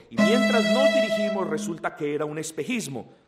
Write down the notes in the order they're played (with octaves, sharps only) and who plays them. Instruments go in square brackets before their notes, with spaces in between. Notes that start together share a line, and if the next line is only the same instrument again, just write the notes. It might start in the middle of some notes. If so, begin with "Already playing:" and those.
[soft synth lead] G#3 [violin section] E5